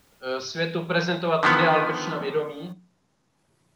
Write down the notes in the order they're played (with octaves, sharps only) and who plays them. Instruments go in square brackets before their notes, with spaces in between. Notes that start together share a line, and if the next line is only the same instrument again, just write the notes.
[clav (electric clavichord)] D3 D#3 F3 B3